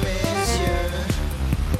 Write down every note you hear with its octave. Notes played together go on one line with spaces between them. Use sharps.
E4
G4
A#3
F4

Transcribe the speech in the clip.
mes yeux,